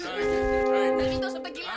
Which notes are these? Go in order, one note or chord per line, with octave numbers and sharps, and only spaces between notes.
C4 G#4